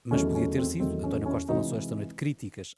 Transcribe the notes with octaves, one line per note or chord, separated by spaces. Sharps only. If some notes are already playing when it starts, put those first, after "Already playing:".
E2 D#3 F#3 A3 C#4
C#4
C4
E2 D#3 F#3 A3 C4
C#4
C#4 E4
C3 E3 G#3 D#4 F#4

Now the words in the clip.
mas podia ter sido. António Costa lançou esta noite críticas